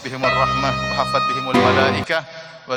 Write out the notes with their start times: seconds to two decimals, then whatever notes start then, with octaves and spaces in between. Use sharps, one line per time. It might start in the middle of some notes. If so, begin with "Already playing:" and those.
0.24 C2 C3 D#5 E5
1.54 E2 G2 B2 G#3 B3 F4 G4 B5